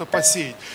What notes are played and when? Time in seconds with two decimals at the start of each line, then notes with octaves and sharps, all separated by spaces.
0.14 D#5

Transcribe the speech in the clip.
посеять.